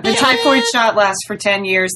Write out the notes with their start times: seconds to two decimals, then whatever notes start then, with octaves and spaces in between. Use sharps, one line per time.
0.05 G4
0.14 A#4
0.24 C4
0.33 A#4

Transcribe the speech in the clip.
The Yeah. typhoid shot lasts for 10 years.